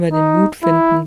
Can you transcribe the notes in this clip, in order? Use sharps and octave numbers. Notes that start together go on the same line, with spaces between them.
D#4
E4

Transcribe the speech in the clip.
wir den Mut finden,